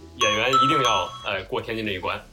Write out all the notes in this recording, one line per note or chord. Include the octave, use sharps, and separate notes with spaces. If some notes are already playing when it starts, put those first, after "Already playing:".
C#6
E6
C#6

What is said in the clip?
演员一定要呃过天津这一关。